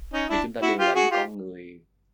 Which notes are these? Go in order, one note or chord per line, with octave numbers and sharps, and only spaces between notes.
C#4 D#4
D4 E4
E4 F#4
F4 G4
F#4 G#4
F4 G4